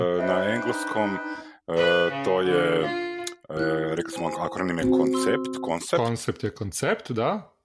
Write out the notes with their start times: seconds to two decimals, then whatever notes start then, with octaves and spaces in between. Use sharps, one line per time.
0.19 D4 B4 C5 D#5 E5 G5
0.57 D#4
1.76 B4
2.11 C#3
2.44 D3
2.82 F4
3.57 E4 F6 F#6
4.13 C5 G#5
4.82 C4 F#4 C5
5.14 C6 E6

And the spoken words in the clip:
na engleskom uh, to je, uh, rekli smo akronim je koncept, koncept, Koncept je koncept, da.